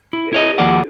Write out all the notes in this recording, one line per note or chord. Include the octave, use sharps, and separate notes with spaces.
E4
E4 C#5 D#5
D#2 F3 A#3 F#4 D5 F#5